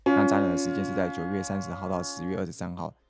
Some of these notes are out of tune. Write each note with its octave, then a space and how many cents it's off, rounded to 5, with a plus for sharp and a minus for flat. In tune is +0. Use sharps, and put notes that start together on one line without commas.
C#4 +25 F4 +15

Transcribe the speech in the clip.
那展览的时间是在九月三十号到十月二十三号。